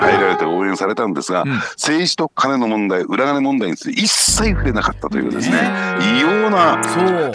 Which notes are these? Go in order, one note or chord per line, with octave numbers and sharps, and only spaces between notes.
G4 G#4
G1
F#4 A#4 C5 C#5 D#5 G#5
A#2 F#3 A3 E4 F4 G#4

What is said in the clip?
はい入られて応援されたんですが、うん。政治と金の問題裏金問題について一切触れなかったというですねね異様なそう。